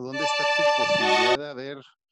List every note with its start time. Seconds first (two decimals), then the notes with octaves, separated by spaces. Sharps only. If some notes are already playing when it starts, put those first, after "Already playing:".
0.11 D5 A5
0.98 F#4 D#5 A5 C#6